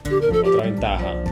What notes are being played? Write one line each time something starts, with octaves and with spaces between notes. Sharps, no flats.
G4
A#4
A4
G4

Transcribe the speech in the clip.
Otra ventaja